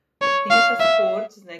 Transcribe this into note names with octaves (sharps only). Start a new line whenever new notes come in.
C#5
F5
E5